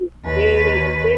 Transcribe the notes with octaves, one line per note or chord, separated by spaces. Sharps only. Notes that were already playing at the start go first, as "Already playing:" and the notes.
D#2 B4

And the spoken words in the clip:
de saberes, de